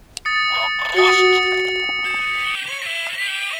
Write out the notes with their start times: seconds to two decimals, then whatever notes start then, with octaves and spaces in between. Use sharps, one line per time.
0.25 D#6 A6 C#7
0.96 F#4 D#6 A6 C#7